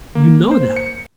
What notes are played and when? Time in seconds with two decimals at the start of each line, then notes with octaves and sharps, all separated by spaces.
0.15 A#3
0.51 C5
0.76 C#7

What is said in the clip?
You know that